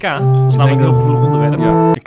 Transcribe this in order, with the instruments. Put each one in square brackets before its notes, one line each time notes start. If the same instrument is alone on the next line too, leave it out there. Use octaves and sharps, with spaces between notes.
[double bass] C3 [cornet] G4
[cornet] A4
[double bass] B2 [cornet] A4
[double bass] D3
[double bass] E3 [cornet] A4